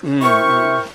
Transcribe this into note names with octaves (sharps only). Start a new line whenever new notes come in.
E4 A#4 C5 E5 G5 C#6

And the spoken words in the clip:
Mm, mm.